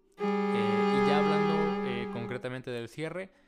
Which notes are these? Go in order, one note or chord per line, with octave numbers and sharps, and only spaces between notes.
G3 G#4